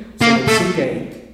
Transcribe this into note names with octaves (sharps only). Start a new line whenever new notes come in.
A#3
A3